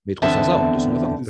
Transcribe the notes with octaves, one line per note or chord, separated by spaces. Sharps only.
E2 D3 B3 C4 E5 A5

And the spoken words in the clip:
Metrostars auch, in Düsseldorf auch. genau.